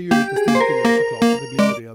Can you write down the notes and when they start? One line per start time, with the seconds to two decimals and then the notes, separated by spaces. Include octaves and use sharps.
0.11 A#3 G4
0.36 G#4
0.48 A#3
0.55 C5
0.60 A#4
0.85 A#3 A#4
1.22 A#3
1.59 G#3 D5